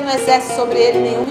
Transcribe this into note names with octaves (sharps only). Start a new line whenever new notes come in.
A#4
A#3 B4
A#3 A#4
B2 G#4
B2 F#4